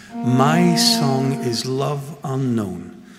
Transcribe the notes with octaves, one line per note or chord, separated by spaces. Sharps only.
A#3